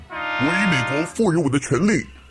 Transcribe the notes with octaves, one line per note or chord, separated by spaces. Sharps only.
D4 D#4 F4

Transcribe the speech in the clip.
我以美国赋予我的权利，